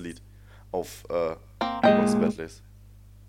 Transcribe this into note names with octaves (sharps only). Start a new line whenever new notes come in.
A#3 C4
A#2 G#3 D#5 G5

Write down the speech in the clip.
Lied auf äh, Bierbox in Bentleys.